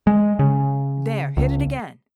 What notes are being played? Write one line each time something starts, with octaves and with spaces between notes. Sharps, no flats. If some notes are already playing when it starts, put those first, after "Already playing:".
G#3
C#3
C#2